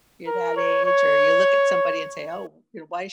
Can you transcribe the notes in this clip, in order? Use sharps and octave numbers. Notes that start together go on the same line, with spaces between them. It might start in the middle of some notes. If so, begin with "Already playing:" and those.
A#4
C#5
C#5